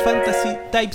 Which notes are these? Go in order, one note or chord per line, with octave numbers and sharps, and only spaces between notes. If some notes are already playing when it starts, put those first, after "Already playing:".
Already playing: F#4 A#4 C#5
D#5
E5
F5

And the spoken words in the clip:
Fantasy Type